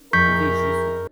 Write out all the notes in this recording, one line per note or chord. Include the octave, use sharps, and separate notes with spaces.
F2 E4 G#4 A#4 C#6 G6 B6